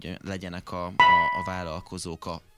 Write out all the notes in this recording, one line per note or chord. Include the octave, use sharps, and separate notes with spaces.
B5